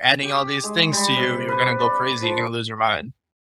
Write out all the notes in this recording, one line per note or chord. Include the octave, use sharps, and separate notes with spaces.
G4
G#3
G3
C3
B4
D5
F3